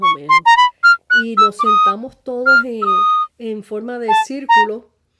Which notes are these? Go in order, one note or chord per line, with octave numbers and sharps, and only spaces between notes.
C#6
C6
A#5
B5
F6
F#6
E6
D6
D#6
F6
E6
D#6
A5
A#5